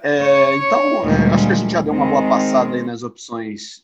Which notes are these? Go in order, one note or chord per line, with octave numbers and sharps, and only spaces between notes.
C#5
D2 A#2 G3 G#3
D#3 G#3 C4